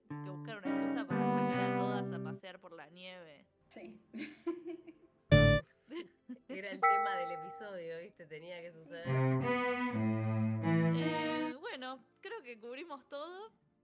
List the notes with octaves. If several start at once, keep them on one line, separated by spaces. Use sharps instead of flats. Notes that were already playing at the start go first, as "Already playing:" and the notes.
D3
F#2 C#3 G3 C#4 D#4
D3 G3 A#3 B3
C3 G3
G#1 A2 D3 D5
A#4 G5 E6 B6 C#7
C3
B3
A2
E3
D#4